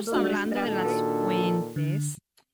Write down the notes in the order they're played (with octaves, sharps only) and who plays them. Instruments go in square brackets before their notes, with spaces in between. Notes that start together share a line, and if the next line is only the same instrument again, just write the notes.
[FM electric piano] D4 F#4 D#5
[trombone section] A#2 D#3 A4
[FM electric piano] D3